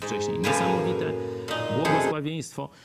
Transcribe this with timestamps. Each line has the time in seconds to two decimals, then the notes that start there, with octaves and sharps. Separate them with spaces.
0.02 G#2
0.44 F#2 A2 C#3 A#3 B4 G#5
1.48 A#2 D#4
1.85 F#2 C3 A3 G#4 F#5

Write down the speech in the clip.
wcześniej niesamowite błogosławieństwo,